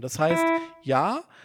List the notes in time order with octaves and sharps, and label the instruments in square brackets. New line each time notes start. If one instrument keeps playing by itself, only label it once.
[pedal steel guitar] E4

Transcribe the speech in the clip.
Das heißt, ja,